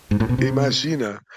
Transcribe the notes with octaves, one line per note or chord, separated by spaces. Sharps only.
G#2
A2
B2
C3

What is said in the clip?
Imagina,